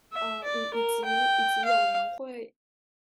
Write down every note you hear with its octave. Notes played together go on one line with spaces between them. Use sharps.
E5
D5
A#4
G5
F5